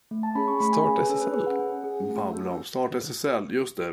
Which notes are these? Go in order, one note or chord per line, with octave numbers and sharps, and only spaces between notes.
A3
A5
C#4 G#4 B5
C#6
A3 B5
G#5
C#4 G#4
B4
C#4 A4
B4
G#4 B4
F#5
C#4
G#4
A3
C#4 F#4 A4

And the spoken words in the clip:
Start SSL. babbla om? Start SSL, just det.